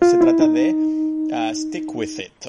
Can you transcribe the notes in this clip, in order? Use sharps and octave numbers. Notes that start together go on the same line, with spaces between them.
F4
E4
D#4